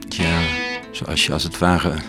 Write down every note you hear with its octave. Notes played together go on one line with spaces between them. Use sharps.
C#3
B3